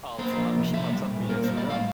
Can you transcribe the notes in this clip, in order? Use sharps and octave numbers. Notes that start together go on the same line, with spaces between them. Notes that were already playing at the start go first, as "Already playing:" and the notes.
A#3 C5
F3
C3
A#3 E5
G3
A#2
A#3 A#4
C5
G3
D5
A2 F5